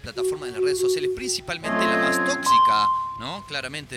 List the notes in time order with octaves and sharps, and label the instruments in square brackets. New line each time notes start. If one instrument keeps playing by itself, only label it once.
[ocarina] F#4
[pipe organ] F#3 C#4 G#6 [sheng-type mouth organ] A3 D#5 C6 [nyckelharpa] C4 F4
[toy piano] C6